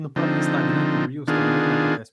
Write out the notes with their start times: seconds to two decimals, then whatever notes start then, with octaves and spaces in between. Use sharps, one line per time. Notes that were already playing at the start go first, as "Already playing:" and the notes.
0.16 D3 F3 C4 D#4
1.27 D#3 B3 D4 F4 G#4